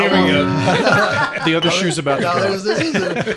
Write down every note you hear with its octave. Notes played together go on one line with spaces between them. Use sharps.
F#2
F6
F#7